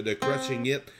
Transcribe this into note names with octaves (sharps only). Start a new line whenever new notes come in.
C4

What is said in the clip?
de Crushing It